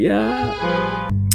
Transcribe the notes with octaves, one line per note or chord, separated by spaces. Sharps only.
G#4
F3 G3 B4